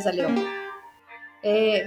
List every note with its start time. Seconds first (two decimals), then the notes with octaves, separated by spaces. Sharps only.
0.20 C#4
0.28 A#3
0.36 G4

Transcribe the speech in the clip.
salió. Eh,